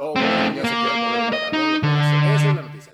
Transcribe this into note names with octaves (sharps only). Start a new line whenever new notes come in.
A3 C4
A#3
D#5
D#4
D3